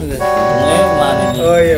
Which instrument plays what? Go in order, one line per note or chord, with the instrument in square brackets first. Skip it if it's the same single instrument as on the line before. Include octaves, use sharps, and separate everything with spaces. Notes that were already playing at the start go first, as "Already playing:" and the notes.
[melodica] G3 F#4 C#5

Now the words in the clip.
Bung Leo ke mana nih? Oh iya.